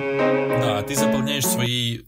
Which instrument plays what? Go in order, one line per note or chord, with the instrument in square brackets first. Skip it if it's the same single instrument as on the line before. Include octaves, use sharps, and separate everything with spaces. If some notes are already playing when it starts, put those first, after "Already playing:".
Already playing: [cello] C#3
[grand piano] C4 D#4
C4 D#4
A3 C#4
F#3 A3